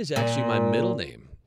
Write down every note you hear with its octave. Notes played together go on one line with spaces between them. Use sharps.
A#2